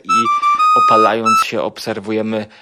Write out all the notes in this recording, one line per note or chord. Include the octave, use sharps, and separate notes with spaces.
E6
D6
D6
D#6
E6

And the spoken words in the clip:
i opalając się obserwujemy